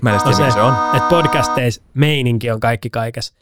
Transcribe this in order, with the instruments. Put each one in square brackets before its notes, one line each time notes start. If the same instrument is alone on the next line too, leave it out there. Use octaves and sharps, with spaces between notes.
[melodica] B3 D#4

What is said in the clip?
Mä en tiedä, mikä se on. että podcasteissa meininki on kaikki kaikessa.